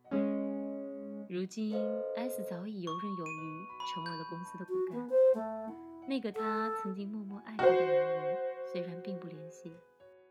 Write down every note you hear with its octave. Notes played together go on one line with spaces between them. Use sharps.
G#3 C#4
A4 B4 C5 D#5 F5
C#6
D#7
B5
G6
F#4
B3
C5
A3
E4
A4
F#4 C5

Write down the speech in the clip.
如今，S 早已游刃有余，成为了公司的骨干。那个他曾经默默爱过的男人，虽然并不联系，